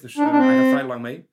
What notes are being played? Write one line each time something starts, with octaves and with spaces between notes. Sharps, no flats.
D4
D#4
D4
C4